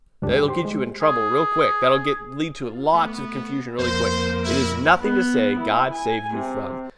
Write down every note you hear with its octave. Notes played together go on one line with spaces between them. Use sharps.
C#2 G2 D4 G4
D#3 G4
G4 C5 C6
G#3
G#4
F4
A3 B3
F2 A#3 A#4 C5
E4
B3
E4
G#5
C3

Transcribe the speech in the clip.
That'll get you in trouble real quick. That'll get lead to lots of confusion really quick. It is nothing to say God saved you from